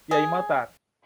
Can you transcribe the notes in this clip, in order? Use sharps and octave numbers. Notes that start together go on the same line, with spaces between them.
G#4